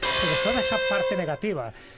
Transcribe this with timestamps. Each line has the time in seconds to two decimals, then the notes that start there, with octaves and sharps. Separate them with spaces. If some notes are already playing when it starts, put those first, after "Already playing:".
0.03 C5 B5